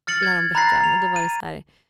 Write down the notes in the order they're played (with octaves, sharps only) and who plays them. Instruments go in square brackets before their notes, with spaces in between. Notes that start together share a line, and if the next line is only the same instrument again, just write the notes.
[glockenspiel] F6 A6 C#7 F#7
G#6
A#5 B5 F#6 A6 A#6 C7
F7
D#7